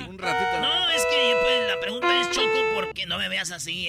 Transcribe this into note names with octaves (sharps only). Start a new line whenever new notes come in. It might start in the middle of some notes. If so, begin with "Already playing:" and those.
A#4 F#5
B4 E5
F4
A4